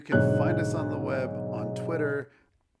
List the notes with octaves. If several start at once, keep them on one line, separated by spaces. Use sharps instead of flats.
B1 G#2 D3 C#5 F#6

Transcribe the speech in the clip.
can find us on the web on Twitter